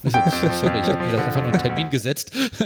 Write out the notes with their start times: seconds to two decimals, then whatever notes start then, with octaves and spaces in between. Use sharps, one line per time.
0.14 F2 G5
0.32 F2
0.50 F3
0.66 F2
0.83 F3
1.00 F3
1.18 D3
1.35 F2
1.52 D2
1.69 D2